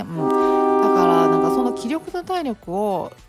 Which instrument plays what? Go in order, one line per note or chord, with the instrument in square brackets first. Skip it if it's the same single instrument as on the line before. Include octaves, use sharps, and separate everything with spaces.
[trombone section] C4 D#4 F#4 G4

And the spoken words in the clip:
うん、だからなんかその気力と体力を